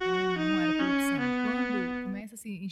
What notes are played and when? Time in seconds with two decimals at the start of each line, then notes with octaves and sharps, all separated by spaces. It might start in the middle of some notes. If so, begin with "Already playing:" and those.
Already playing: F#4
0.38 D#4
0.79 C#4
1.20 B3